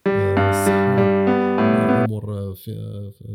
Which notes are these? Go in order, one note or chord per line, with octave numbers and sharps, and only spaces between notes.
G3
G2
G3
G3
B3
A2
B3